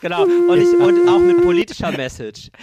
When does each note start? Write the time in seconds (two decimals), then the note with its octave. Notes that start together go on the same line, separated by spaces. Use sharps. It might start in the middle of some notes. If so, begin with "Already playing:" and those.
0.18 G4
0.26 F4